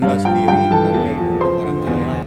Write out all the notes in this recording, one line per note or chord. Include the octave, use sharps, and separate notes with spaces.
G2 F5
F3 G5
G2 G5
E3 A4 A5
E2
F3
F3 C5 C6
D3
E2